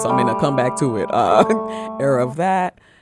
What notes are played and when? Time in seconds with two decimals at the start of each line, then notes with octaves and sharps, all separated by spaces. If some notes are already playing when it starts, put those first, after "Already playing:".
Already playing: A3
0.09 G3
1.31 A3